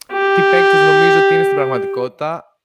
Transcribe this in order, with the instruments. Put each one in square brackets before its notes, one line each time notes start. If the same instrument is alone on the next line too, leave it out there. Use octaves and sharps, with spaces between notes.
[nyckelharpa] G4